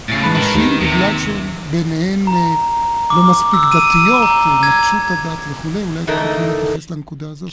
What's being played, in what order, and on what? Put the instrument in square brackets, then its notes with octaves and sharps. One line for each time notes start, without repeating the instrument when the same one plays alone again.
[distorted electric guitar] A2 C#3 [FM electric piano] A6 C7
[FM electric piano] G#2 B4 A5
[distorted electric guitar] D#3
[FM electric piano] D#2
[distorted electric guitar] C3
[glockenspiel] A#5
D6
E6
D#7
A#5
G#6
[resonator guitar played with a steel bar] D3 E3 A3 D#4 A4 A#4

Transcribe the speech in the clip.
נשים בגלל שהן ביניהן אה, לא מספיק דתיות, אה, נטשו את הדת וכולי, אולי תוכלי להתייחס לנקודה הזאת?